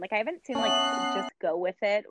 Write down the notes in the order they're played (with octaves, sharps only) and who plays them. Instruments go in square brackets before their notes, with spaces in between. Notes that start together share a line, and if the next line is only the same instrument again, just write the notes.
[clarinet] B3 [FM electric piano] C#4 [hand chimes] E5 A5 [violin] F#6 C7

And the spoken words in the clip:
Like I haven't seen like Just Go With It.